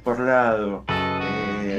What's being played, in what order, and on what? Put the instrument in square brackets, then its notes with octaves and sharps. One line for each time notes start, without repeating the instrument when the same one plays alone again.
[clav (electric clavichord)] F#2 [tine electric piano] C#3 [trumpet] A4 [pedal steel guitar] B4 D#5
[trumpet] F#4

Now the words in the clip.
por lado. eh,